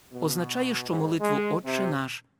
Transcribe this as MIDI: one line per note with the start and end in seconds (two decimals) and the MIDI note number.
0.12 0.85 47
0.89 1.13 44
1.20 1.55 56
1.65 1.90 48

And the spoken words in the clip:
означає, що молитву Отче наш